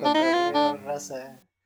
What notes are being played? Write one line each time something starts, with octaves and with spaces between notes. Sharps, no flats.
D4
D#4
E4
F4
D4